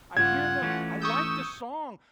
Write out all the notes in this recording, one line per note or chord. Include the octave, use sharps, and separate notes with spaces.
G2 C#3 F4 F#5 G#6
E3 A3 C#4
C#6 D#6 E6 G6